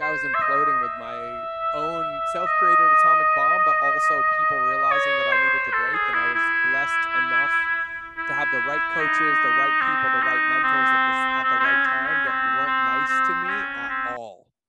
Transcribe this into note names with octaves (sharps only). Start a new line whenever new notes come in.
C5
E5
D#5
E5
D#5
C#5
C5
A4
G#4
E4
E4
E4
D#4
C4
D#4
C4
C4
C4
C#4
C4
C#4
C4
C4
C4
C4
C#4
C4